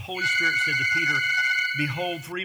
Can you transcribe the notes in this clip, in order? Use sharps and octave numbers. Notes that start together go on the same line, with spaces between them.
F#6 C7 C#7